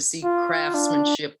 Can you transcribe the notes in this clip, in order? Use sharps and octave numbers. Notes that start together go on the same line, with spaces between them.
F4
D4